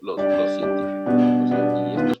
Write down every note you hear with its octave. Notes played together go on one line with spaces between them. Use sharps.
G3 D4 G4 D5
G3 D4 G4 D5
B2 G3 B3 D4
B2 G3 B3 D4
D#3 B3 F4 B4